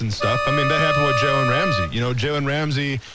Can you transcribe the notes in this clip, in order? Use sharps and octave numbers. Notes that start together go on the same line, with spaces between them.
D5 D#6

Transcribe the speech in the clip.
and stuff. I mean, that happened with Jalen Ramsey. You know, Jalen Ramsey,